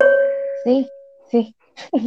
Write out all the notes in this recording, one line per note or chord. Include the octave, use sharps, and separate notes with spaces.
C#5